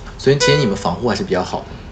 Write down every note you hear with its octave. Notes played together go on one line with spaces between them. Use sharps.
B4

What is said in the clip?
所以其实你们防护还是比较好的。